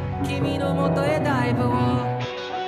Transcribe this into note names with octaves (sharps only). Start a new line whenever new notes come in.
C#3
D#3
E3
E3
D#3
D#3
B2
C#3
A#2
B2
B2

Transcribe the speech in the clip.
君のもとへダイブを。